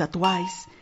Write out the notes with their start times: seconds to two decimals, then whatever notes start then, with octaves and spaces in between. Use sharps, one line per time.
0.24 A#5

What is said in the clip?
atuais,